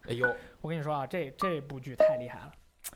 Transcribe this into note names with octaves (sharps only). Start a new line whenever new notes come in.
F#6
D6
D#5